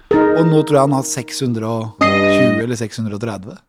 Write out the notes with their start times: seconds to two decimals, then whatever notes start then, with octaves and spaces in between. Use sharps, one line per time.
0.11 D#4 G#4 A#4 A6
2.01 G2 C#4 D#5 D#6 C7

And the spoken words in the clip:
og nå tror jeg han har 620 eller 630.